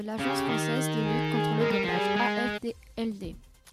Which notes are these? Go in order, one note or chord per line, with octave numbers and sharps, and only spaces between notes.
C#3 G4
D#3
G#4
G#4
G#3 A#4
G3
F3 G#4
G3
G#3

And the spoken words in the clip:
l'Agence française de lutte contre le dopage, AFDLD.